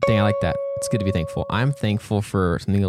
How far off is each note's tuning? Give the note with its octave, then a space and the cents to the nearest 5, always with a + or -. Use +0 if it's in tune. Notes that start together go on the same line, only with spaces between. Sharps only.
C#5 +5